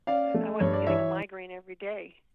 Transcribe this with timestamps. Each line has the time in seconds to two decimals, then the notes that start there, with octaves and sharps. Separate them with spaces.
0.07 C#4 D5 F5
0.34 A3
0.60 G2 C#5
0.73 D5
0.87 E3 C#5 E5